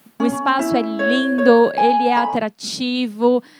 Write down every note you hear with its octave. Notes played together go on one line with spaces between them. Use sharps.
C#4
E4
C#5
C#5
G#5
B5